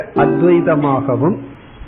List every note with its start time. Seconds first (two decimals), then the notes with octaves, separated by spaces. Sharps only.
0.16 A#3 C#4 E4 G4